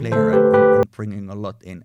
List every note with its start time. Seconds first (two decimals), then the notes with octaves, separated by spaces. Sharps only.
0.12 D3 A3 A4 C5
0.33 G4 B4
0.54 G4 B4